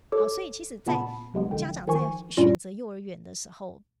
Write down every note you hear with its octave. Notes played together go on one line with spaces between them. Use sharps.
A4 C#5 D6
A#2 C#3 B3 A5 B5
B1 C3 G#3 B3
A#1 D3 G5
D#3 F3 G#5 C#6
G2 A#2 G3 C#4 F4 A#6